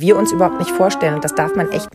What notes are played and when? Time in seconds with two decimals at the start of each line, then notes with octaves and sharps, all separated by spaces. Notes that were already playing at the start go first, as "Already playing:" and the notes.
0.09 E4
0.50 C4
0.66 F4
0.87 C#4
1.07 D4
1.30 G4
1.69 G#3